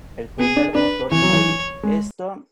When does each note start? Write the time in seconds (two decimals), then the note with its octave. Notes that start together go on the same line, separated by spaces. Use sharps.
0.39 B3 G#4
0.57 D4
0.75 D4 B4
1.11 E3 C#5
1.22 F#3
1.33 E3
1.83 G#3